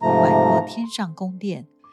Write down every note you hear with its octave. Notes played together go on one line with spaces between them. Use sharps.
G#2 C3 F3 A3 A#5